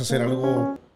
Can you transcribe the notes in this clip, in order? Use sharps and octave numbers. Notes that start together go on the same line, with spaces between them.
A#3
C4
C#4
C#4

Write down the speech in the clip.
a hacer algo,